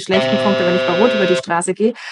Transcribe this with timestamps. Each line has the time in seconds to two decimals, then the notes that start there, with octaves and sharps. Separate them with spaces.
0.14 C5 E5